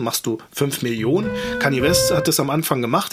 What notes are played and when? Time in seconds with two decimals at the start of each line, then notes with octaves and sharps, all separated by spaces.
0.98 C3
1.23 E3 G#3 B4
1.44 A#3
1.80 F1 C#2 C5
1.91 A#1 C#4